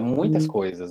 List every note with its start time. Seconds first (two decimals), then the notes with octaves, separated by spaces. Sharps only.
0.23 D#3